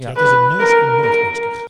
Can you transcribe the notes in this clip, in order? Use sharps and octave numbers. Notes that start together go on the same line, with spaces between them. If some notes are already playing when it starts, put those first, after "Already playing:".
B4
A#4
A#4